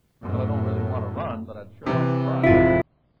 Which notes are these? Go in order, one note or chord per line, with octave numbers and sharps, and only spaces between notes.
F#2 A2
C3 E3
G#1 F2 E4 F4